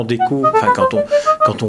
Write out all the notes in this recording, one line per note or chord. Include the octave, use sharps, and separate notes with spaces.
F#5
D#5
A4
B4
C5
D5
D5
D#5
D#5